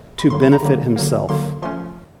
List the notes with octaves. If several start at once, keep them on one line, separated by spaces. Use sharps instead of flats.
B5
D3 F#3 A#3 C6
B5
A#5
D3 F#3 A#3
D3 F#3 A#3
D3 F#3 A#3 C6
F3 A3 C#4 C6